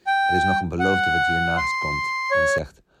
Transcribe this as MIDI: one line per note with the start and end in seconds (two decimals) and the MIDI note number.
0.07 0.58 79
0.80 1.56 78
1.57 2.31 84
2.31 2.56 73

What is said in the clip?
er is nog een belofte wat hiernaast komt en zegt,